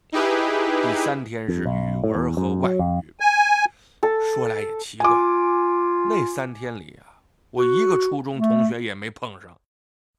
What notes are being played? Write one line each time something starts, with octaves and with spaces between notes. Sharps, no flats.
D#4 E4 G4 G#4 B4
F2
B1
A2
E2
F#2
F#3
F2
G#5
A4
F4 G#5 D6
F#4
A3